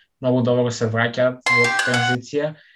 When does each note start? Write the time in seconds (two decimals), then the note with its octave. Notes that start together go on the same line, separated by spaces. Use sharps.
1.46 C6
1.64 G4
1.79 F#6
1.94 F#5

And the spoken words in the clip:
многу добро се враќаат во транзиција.